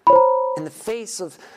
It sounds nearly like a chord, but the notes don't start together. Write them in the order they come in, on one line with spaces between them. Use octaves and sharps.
B5 C#5 C5 A#5